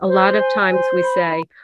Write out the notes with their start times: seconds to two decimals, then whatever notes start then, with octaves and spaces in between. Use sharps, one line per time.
0.08 C5
0.39 G#5
0.70 C5
1.02 B5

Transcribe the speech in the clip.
A lot of times we say,